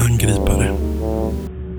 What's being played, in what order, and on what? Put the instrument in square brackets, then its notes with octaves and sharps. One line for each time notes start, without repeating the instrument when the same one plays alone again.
[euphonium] G2 [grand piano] E3
[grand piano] A3 C4
F#3
A3 D#4 G4
[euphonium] A2 [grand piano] D#3
[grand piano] G3 B3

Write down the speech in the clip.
angripare.